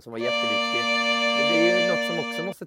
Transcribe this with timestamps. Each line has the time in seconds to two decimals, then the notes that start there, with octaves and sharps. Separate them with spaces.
0.18 A#3 D5